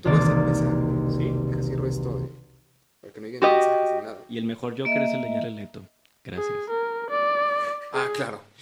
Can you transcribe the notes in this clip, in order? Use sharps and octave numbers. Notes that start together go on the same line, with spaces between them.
E1 C2 D#3 A#3 D5
F#4 G4 D#5
A#3 D#5 E5
G#4
A#4
D5
G#4